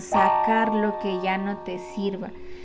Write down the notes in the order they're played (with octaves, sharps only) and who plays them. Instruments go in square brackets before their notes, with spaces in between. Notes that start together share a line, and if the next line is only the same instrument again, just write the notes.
[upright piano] D#5 G5 A5 A#5 C#6 D6